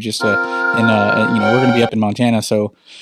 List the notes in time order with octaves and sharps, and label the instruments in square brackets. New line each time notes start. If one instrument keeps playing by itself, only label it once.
[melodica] C4 F4 A#4 [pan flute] F6
[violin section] C#5 F#5 G5